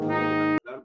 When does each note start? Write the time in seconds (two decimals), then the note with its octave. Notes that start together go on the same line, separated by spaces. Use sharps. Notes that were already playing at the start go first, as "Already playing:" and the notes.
Already playing: G#2 D#3 A#3
0.10 D#4